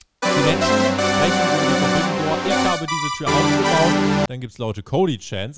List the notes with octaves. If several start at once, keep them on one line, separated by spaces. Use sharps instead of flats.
G2 F#3 C4 B4 D5
C5 E5
D5 F#5
D5 F#5
B5 D6
E2 D3 G3 D4 B5 D6
G5 B5